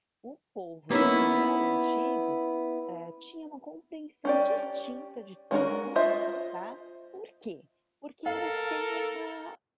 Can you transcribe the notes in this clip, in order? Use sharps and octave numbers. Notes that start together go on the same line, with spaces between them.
A#3 B3 C#4 D#4 E4
C#4 G4 D5
G#3 C#4 F#4 A4 A#4
F4 C5 D#5 E5
A4 A#4 F5